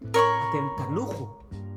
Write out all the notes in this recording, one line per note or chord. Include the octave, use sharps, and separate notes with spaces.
A#4 C#5 B5 C#6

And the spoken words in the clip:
אתם תנוחו.